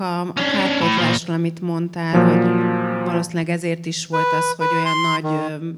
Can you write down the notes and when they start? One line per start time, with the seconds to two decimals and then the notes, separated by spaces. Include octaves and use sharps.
0.37 C#4 D4
0.81 A2
0.97 A#2 F3
2.13 A#2 F3 F#3
4.13 B4
4.61 B4
4.85 C6
5.23 D#3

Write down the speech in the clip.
a, a kárpotlásról, amit mondtál, hogy valószínűleg ezért is volt az, hogy olyan nagy